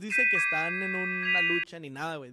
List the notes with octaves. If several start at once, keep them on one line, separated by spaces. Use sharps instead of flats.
G6 B6 C7 D#7 E7
D6 G#6 C7
G#6 B6 D#7 F7